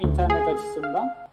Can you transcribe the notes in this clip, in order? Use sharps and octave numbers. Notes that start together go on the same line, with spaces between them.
D2
G#4
F5